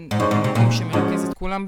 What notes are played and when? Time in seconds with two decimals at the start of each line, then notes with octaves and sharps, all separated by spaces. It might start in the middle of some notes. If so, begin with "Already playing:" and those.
0.11 G#2
0.19 F#2 G#3 C4 D#4
0.31 G#2
0.44 C3
0.55 A#2
0.92 G#2 F3 G#3 C#4 F#4